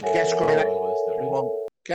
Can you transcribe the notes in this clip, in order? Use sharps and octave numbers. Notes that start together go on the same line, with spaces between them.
A4 A#4 C#5 E5 F#5 G#5